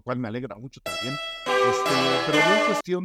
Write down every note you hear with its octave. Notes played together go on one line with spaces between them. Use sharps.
E5
B3 G4
E2 E3 E5
G#3 D4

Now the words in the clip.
cual me alegra mucho también, este, pero no en cuestión